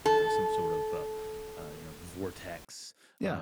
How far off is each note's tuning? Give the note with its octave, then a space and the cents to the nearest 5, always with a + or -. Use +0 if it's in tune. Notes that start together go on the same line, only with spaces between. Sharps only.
A4 -20